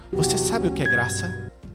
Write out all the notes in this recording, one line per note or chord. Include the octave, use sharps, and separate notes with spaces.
E2 C3 F#3 F#4 G4
D2 C#4
G2 B2 G#6